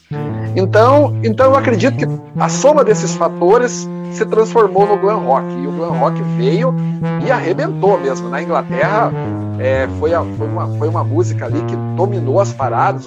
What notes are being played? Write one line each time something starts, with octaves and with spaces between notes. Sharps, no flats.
D3
A2
G#2
A2
A#2
D3
E3
F3
F#3
E3
F3
F3
E3
E3
D3
C#3
D#3
F3
F3
D#3
D3
D3
G#2
F2
F#2
F#2
G2
A2
A#2
A#2
C3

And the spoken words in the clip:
Uhum. Então, então eu acredito que a soma desses fatores se transformou no glam rock e o glam rock veio e arrebentou mesmo na Inglaterra. É, foi, a, foi, uma, foi uma música ali que dominou as paradas.